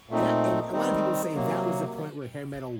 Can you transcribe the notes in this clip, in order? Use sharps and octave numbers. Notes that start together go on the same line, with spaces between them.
A#2 A3 C4 D#4
D#3 G3 C4 D#4
C3 F#3 A#3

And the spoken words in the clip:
And I- and a lot of people say that was the point where hair metal